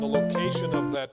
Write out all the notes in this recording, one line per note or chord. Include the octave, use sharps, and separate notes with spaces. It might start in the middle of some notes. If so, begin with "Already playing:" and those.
Already playing: A3
F3 D5
C5
C3
B4
D4 F4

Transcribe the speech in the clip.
the location of that